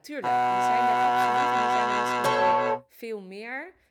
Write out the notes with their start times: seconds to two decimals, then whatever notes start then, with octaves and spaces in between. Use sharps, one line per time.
0.24 B2 F#5
2.24 A4 C5 C#5